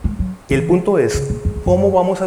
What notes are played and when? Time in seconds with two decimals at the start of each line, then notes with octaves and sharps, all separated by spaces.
0.04 G#3
0.19 F#3
0.51 E3
1.14 C#3
1.30 A#2
1.45 F#2
1.56 E2
1.66 F#2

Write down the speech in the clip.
El punto es, ¿cómo vamos a